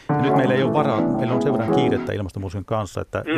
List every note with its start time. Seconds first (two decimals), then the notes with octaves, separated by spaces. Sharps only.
0.09 D3
0.28 A3 C#4 F#4
0.45 G#2
0.61 E3 A3
0.79 A2
0.97 E3 B3 D4
1.14 A2
1.32 G#3 B3 E4
1.50 A2
1.67 E3 G#3 C#4 F#4
1.84 B2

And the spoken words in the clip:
Ja nyt meillä ei ole varaa, meillä on sen verran kiirettä ilmastonmuutoksen kanssa, että mm.